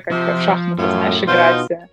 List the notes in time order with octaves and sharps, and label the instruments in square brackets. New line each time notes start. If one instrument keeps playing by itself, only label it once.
[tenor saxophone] C3 [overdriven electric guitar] F3
[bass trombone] F#2 [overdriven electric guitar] A2 [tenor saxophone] F4
[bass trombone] B2 [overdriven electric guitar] D#4 [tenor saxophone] F4 [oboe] C5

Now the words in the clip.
как в шахматы, знаешь, играть